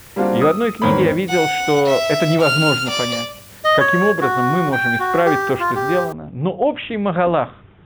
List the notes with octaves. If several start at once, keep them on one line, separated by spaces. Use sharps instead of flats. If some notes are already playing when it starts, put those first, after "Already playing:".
G3 A#3 C4 D4 F4 F#4
D#6 E6
E2 G#2 D#3 C4 C#5 B5
F#5
E5
F6
D5
D#5
C#5
F#4
G5
F#4
G4
F4
G4